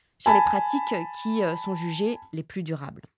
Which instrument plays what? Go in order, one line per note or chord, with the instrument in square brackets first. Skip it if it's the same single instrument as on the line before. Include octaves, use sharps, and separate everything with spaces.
[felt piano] G#5 A5 B5